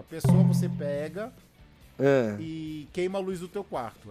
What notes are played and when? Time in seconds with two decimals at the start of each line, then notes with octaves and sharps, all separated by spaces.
0.24 C3 F3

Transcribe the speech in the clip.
A pessoa você pega É. e queima a luz do teu quarto.